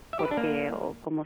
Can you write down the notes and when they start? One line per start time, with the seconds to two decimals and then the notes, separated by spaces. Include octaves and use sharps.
0.13 E5
0.19 G4
0.25 B4
0.31 D4
0.37 A#3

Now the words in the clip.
porque como